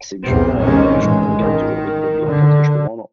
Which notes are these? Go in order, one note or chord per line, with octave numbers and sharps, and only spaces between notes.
B1 E2 C3 B3 C4
C3 D#3 E3 G#3 C#4
A1 G#3
D#3
D3